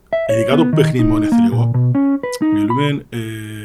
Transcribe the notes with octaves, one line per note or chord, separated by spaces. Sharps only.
E5
C#5
B3
D#3
D#4
A#3
A#2
B2
C#4
B4
D#4
B5